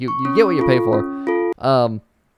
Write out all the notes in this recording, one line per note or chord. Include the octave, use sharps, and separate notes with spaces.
C#6
C#4
F4 A4
C#4
F4 A4